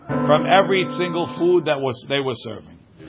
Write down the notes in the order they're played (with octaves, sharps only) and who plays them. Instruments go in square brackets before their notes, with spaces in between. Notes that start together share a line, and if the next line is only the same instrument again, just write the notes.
[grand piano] D3 B3 C4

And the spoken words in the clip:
from every single food that was they were serving.